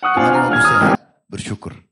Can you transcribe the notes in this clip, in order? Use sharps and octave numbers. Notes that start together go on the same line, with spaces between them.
F#5 C#6 D#6 F#6
C4 D4 F4 F5 G#5
A#5 F6
D#1 F6 G#6
D#6 F6
F1 A#1 E2 G2 C3 D#3